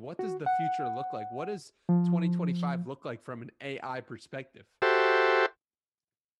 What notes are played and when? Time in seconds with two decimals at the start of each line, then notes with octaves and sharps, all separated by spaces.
0.19 F#4
0.46 F#5
1.89 F3
4.82 F#4 G4 A4 C5 E5